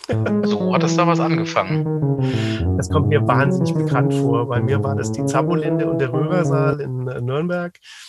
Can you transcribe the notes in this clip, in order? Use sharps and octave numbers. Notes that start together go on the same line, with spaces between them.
A2
G#3
G#3
F#3
E3
D#3
D#3
C#3
C3
A2
E2
F#2
F#2
G#2
A2
C3
F#3
E3
D#3
C#3
A2
G#2
G#2
A2
C#3
D#3
D#3
E3
D#3
D#3
C#3